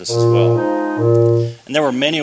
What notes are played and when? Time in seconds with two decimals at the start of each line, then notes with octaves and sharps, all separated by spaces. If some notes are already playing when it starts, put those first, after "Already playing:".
0.09 A#2
0.53 F3 G#3 D#4
0.98 A#2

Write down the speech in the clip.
us as well. And there were many